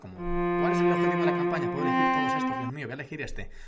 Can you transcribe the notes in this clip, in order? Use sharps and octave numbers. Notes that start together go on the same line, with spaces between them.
F3
C4